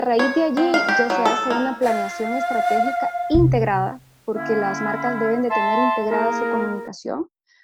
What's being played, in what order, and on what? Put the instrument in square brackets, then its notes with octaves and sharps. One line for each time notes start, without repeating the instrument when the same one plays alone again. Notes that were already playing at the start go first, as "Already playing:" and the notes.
[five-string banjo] C#5
C4
F5
G4
F#3
A4
A#3
[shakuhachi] F5
[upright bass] C3
[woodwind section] D3 A#3 C#4 E4
E5 A5 C6
A#3 E4 G#4 A#4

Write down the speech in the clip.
raíz de allí ya se hace una planeación estratégica integrada, porque las marcas deben de tener integrada su comunicación.